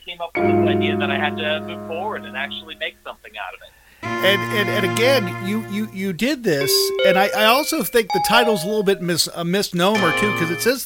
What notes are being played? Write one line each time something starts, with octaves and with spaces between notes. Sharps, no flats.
G#2 F#3 F4 C#7
A#2 F4
G4
C5
D7
G#5
D#5
A#2 C4 G#4 A6 D7 G7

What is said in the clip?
came up with this idea that I had to move forward and actually make something out of it. And, and and again, you you you did this, and I, I also think the title's a little bit mis, a misnomer too, because it says